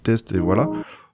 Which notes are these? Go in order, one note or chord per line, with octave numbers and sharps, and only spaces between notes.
A#2 F3 G#3 D#4